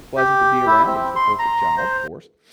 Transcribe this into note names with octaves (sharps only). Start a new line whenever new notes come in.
G4
E4
C4
C6
A#5
C5